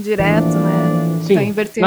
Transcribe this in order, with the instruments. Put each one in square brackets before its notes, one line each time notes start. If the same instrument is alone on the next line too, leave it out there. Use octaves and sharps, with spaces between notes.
[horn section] A2 F3 A#3 D4 [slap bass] E3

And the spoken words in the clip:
direto, né? Sim. Tá invertendo